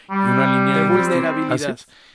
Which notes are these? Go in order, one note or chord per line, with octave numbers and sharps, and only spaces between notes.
G3
C4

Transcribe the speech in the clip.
y una línea De investi- vulnerabilidad.